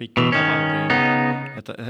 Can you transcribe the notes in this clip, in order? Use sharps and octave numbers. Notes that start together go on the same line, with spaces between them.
B2 E3
D#3 C#4
C#3 B3 D#4